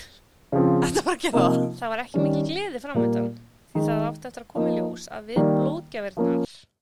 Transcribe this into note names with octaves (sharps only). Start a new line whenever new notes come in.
C#3 F3 C4
C3 F3 A#3 D#4
D#3 G3 C#4
A#2 G3 A#3
D#3 G#3 D#4
F3 A#3 D#4
D#3 G3 A#3
F3 A#3 C#4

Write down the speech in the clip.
Fara að gera það? Það var ekki mikil gleði framöndan því það átti eftir að koma í ljós að við blóðgjafirnar